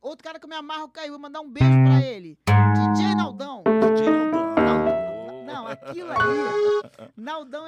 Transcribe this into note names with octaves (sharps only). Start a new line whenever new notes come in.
C3
G#2
A3
A3
D#4
E4
D#2
E5
G#4 C#6 F#6